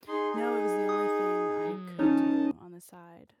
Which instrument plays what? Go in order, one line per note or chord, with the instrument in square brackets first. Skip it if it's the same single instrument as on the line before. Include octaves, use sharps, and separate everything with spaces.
[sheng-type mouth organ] D#4 G#4 C6
D#4 G#4
[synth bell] D#6
[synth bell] C#4 D#4 C#5 [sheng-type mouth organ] D#5 A5